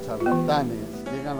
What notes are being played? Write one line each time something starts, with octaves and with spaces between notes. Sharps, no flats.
F4
B3
E3